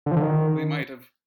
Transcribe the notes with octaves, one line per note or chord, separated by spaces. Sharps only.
D3
F3
D3
D#3